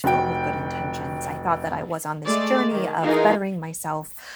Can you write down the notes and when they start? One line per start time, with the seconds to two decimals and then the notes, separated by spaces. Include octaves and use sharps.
0.04 F1 F#4 G5
2.26 G#3 A3 D5
2.71 D#3
3.02 E3 D#4 F4 G#4 A#4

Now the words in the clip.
filled with good intentions. I thought that I was on this journey of bettering myself.